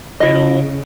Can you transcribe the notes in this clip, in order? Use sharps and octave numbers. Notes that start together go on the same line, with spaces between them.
C#3 E4 D#5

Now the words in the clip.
pero